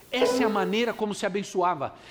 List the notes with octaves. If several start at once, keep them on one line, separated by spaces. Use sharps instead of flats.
B4
C4
A4